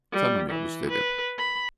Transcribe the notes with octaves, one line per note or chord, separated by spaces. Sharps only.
G3
E3
B4
B5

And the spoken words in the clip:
tanımıyoruz dedi.